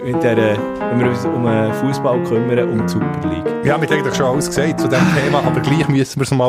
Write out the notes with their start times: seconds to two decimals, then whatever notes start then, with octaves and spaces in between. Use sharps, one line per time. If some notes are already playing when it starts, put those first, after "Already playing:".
Already playing: B3
0.14 E3
0.37 G3
0.58 C4
0.81 G#3
1.03 G2
1.25 E3
1.47 C#3
1.69 G#3
1.91 C#3
2.13 F3
2.35 A#3
2.57 F3
2.79 F2
3.01 D3
3.24 D#4
3.46 A#3
3.68 E3
3.90 G3
4.12 A#1
4.34 F3
4.56 A#1
4.78 A2
5.00 D#2
5.22 F3
5.44 D#2
5.66 C#3